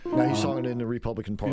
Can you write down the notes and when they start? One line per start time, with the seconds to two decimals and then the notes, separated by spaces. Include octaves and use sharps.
0.06 F4
0.13 D#4
0.20 F#5
0.27 E4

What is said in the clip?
Now he's um, talking in the Republican Party.